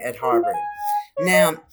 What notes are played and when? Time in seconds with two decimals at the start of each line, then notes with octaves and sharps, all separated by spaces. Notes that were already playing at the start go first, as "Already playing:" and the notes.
0.22 A#4
0.32 F4
0.43 F5
0.54 G#5
1.16 C#5
1.33 D#5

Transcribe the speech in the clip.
at Harvard. Now,